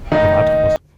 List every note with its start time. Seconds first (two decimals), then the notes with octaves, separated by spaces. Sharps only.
0.12 D#3 D#4